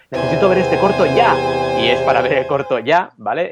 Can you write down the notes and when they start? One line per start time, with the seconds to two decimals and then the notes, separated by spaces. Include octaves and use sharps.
0.14 E2 C3 C5 G#5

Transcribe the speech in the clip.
Necesito ver este corto ya. y es para ver el corto ya, ¿vale?